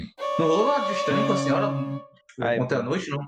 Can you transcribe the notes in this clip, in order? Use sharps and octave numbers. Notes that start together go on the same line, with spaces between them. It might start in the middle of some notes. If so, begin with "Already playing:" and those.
C#5 D5
C#3 C#4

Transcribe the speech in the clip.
não rolou nada de estranho com a senhora ontem à noite, não?